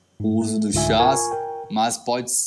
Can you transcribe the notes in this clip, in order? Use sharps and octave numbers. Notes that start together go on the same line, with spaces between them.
G#2
A3
C2 G#2 D3 F4 E5 G#5
F4 A#4 G#5 C#6
A#4 G5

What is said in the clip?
com o uso dos chás mas pode